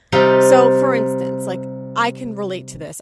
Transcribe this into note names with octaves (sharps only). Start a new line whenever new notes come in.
C3 G3 D#4 F4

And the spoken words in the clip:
So, for instance, like I can relate to this.